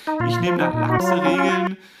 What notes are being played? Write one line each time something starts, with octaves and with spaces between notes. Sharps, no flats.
D#4
A#2 F4
F3
D#4
A#2
F#4
F#3 F4
C#4
F4